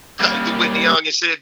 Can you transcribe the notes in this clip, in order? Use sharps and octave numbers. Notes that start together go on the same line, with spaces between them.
G3 A#3